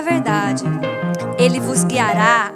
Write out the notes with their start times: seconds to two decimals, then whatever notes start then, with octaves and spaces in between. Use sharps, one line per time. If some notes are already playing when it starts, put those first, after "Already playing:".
0.10 C3
0.28 D#3
0.46 C3
0.66 D#3
0.83 A#2 C5
1.02 F3
1.21 A#2
1.39 F3
1.57 A#2
1.76 F3
1.94 A#2
2.09 F3 F5
2.20 D#5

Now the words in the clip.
Verdade, ele vos guiará